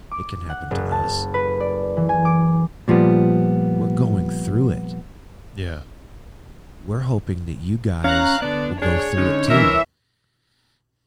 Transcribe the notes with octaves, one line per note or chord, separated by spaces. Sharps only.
D6
F#5
F#1
A5
B4
D5
E3
G#5
D6
A#2 F3 G3 B3
C#4 C#5 F5 A#5 F#6
D3 B3 D4 D5
D4 G#4 C#5
D3 G#3 C#4 D#4
E3 A#4 E5